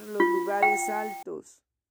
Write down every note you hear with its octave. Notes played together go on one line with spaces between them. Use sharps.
F4
G5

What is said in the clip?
los lugares altos